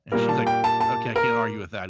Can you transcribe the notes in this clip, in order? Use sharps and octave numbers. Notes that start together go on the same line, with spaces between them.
A#2 G3 A#3 A#4
A5
G5
A5
A5
A#4